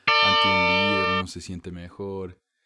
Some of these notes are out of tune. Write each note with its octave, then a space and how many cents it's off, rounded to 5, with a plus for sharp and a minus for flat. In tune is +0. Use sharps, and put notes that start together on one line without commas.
A4 +45 D5 +20